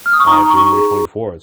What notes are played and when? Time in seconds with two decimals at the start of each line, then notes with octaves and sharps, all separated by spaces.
0.06 F6
0.13 D#6
0.20 C#6
0.26 D#4 A#5
0.50 C#6
0.73 G#4